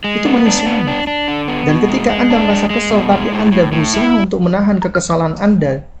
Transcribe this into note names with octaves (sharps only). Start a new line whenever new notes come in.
G#3
B3
D4
B3
D4
D4
D3
B3
B2
G#3
G#3
D4
G#3
G#3
B2
G#3
A2
A2
A2
E4